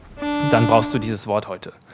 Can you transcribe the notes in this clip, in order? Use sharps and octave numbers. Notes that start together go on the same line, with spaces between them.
D4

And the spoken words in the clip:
dann brauchst du dieses Wort heute.